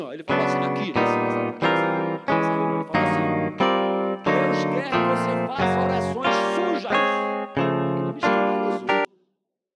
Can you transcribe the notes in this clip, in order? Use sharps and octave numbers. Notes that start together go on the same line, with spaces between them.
C#3 F#3 B3 D4
A#2 G3 B3 D#4
E3 G3 C4 F4 A#4
E3 G#3 C#4
G2 D#3 F#3 A#3 D#4
G3 C4 F4 A#4 D5
D3 F#3 A#3 D#4
A#2 F3 A3 C4
F#2 C#3 F#3 A#3
G3 A#3 C#4 F4
G#3 C4 E4 G#4 C#5
C#3 F3 A3
G3 A#3 D4 F4
D4 G4 A#4